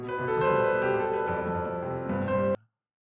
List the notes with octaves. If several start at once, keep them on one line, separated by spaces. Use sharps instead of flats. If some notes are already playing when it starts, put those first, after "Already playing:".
Already playing: B2
B4
B2
A4
C5
G3 B4
B4
B2
G4
G3 A4
B4
F2 A4
F2
C3
G2 B4
C5
G3